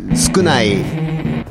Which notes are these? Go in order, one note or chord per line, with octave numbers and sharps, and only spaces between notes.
E3 A3 B3
G#2 F3
F#3
F#2 B2 D3 F#3
D#3 E3
D2 C3 E3 A#3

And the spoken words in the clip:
少ない